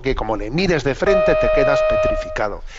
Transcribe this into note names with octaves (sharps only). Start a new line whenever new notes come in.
D#5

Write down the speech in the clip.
que como le mires de frente te quedas petrificado.